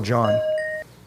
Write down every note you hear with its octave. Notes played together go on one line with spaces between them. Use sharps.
D#5
A#6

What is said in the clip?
John.